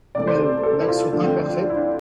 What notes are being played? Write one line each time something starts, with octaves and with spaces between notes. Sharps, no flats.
C3 E3 A3 D5
C5
A4
A4
E4
F4
D3 F3 A3 D4
C4
D4
F4
D4
E4
D4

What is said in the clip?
une action imparfaite